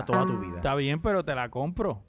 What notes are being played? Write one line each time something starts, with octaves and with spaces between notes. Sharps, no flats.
F#3